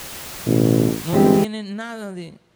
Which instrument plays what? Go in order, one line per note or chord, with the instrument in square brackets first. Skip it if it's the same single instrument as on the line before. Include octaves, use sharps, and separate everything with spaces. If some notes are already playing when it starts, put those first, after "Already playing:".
[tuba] A1 [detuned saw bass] B2
[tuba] G1 [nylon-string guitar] E3 G#3 G4 [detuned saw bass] C4